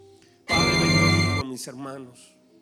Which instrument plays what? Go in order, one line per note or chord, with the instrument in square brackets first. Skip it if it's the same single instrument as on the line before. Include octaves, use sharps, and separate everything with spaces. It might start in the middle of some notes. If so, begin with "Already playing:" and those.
[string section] G1 E2 D6 C7